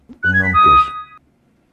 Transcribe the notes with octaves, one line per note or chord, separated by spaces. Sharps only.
F#6
G#6
B6
D#6